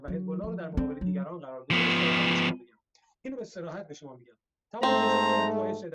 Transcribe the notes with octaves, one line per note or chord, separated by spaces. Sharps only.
F#3
F3
C4
F#3
F3 B3
G#2 A3 C4 C5 A#5